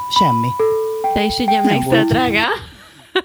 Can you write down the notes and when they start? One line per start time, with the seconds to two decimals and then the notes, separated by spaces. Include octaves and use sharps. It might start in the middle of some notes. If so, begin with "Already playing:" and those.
Already playing: B5
0.16 B5
0.60 A4
1.04 G5
1.48 G5
1.92 E4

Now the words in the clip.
Semmi. Te is így emlékszel, drága?